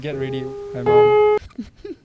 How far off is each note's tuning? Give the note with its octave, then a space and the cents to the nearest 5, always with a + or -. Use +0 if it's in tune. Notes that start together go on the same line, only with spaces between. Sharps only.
G#4 -40
G#4 +25